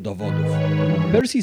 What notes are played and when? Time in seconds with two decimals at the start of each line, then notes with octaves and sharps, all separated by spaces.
0.18 G#2 D#3 B4
0.50 C#5
0.82 G2 E3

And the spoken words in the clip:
dowodów. Percy